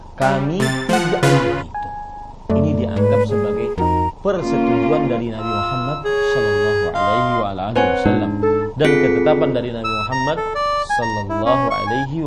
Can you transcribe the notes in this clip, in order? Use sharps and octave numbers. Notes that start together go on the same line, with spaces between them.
G3
C3 A6
F3 F#5
C#3 F4 B4
G#5
F#2 A3 D5
G#2 B4
G#4
F2 D#4 F#4 A#4 A#5
A#3 C#4 F4
F4 E6
G#4 C#5
D#5 F5 C6
C4 B4 C#5 F#5 G#5
G#2 D4
A4
C4 F4 G#4 A4 B6 C#7
E6
A#5
A4
D5
G#5
A#5
E4
C#4
C#6
G#5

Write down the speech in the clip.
kami tidak menghitung, ini dianggap sebagai persetujuan dari Nabi Muhammad Sallallahu Alaihi Wasallam dan ketetapan dari Nabi Muhammad Sallallahu Alaihi